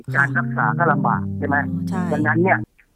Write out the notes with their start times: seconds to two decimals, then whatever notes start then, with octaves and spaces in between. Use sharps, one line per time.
0.08 C3
0.35 A#3
0.61 D#3
0.87 G3
1.14 G2
1.41 C4
1.67 F3
1.94 A3
2.20 A#2
2.46 D#4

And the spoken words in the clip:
การรักษาก็ลำบากใช่ไหมอ๋อใช่ดังนั้นเนี่ย